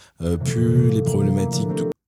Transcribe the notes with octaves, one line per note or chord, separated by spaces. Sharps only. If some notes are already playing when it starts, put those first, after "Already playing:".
F2
C3 E3 A3
F2
C3 E3 A3
F3
A#3 E4 G4
F3
A#3 E4 G4
D3
A3 C4 G4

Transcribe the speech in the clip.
euh, plus les problématiques de